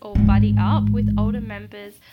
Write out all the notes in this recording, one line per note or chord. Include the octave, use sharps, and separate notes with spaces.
A1 G#2